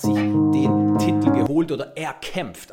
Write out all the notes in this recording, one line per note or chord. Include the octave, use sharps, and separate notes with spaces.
G#2
D#3
G#2
G#2
C#4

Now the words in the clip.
sich den Titel geholt oder erkämpft.